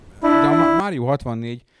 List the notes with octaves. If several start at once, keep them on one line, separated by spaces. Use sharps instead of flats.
D4 E4
E4